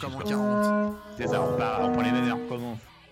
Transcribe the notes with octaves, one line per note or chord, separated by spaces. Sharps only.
G#3
E2 G#2 B2 D3 B3
D#3 B3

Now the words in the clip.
comme en quoi. 40. C'est ça, on part, on prend les mêmes heures, comment